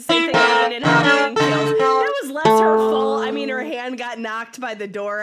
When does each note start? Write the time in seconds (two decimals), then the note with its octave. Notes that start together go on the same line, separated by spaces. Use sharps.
0.09 E4
0.34 A3 A#3 C4
0.83 E2 C#3 A#3
1.03 C#4 D4
1.36 C#3 A4
1.79 C4
2.45 A3